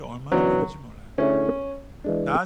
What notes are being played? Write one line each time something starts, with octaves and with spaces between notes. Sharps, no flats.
F#2 E3 F#3 B3 D4 F#4
D3 A3 C#4 E4 G#4 C#5
E3 G#3 D4